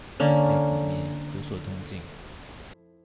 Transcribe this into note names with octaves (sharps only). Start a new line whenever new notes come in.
D3 A#3 C#4